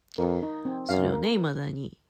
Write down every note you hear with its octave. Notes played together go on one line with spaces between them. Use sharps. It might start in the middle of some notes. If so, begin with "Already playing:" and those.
F2 A#4
D#4
C4
F#2 F5
A#4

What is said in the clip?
それをね、未だに